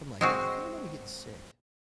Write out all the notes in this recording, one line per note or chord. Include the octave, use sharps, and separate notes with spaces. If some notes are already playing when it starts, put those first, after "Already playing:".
G#3 C4 F#4